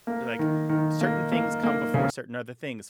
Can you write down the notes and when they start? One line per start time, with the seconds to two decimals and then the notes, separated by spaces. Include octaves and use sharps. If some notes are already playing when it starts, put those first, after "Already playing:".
0.07 A#3
0.39 D#3
0.69 D#3
1.01 A#3
1.32 A#3
1.63 A#3
1.94 C#3